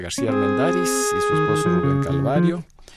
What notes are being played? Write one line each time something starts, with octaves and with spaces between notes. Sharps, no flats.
C#4
C4 G#4
D#3
D#3
F3
C#3
C#3
F3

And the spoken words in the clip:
García Armendaris y su esposo Rubén Calvario,